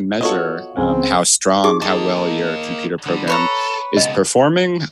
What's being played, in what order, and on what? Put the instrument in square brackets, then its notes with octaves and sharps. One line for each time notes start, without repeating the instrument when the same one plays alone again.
[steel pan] B3 F4 A4 [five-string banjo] F#4 C#5 D#5
[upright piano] C#2 G#5 [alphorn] C4
[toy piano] D#4 G4 G#4 [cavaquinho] D6
[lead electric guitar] A#3 D#5 [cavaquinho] A5
[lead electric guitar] D3 G3
[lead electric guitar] A4 [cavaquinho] B4 C#5 A#5
[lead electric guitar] C#2 B2 [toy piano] D#5